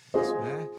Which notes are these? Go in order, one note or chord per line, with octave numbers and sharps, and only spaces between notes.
F4 G#4 C5 D#5